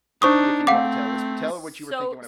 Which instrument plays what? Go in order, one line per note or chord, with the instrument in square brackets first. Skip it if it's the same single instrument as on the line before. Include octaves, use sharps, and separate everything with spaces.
[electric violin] D4 D#4 [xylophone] C5 C#6 D#6
[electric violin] A3 C4 [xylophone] F5 F#5 D6